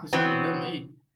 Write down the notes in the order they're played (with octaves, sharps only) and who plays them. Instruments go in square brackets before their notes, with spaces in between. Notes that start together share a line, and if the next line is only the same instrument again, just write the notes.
[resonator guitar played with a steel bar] E3 F#3 B3 C4